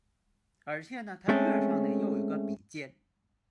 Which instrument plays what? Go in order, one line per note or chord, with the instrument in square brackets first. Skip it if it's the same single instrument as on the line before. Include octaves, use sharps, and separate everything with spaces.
[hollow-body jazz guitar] G#3 A3 C4 C#4 A4